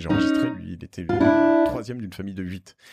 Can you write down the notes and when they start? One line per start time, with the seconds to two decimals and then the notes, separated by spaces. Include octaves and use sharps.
0.09 C#4 D#4
1.09 F4
1.20 D4 E4